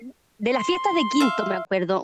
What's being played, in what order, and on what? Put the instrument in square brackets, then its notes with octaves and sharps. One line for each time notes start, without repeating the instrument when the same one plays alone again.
[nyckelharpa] C6
[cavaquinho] E5 F5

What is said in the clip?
de las fiestas de quinto, me acuerdo.